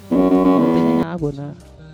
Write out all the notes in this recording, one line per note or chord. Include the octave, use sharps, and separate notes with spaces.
E2
F#2
F#2
F#2
E2